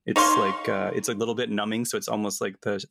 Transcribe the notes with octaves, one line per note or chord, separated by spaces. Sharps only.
D#4 C#5 F5 C6